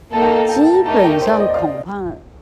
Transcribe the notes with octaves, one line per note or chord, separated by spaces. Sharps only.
A#3 D#4 A4 A5
G5
F5
A5
G5
A5
A#5
A3 D#4 G4 A#4 A5
G5
C5
D5
D#5
D5
F5
D#5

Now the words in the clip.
基本上恐怕。